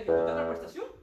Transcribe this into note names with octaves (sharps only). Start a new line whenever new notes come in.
E2